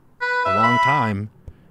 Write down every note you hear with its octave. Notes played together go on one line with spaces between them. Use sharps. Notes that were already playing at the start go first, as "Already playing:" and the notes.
B4
E5
B5